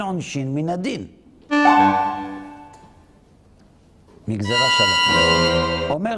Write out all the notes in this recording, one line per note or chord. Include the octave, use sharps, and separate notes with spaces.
D4
F#5 A5 C6
G2
B5 F6
E2 C5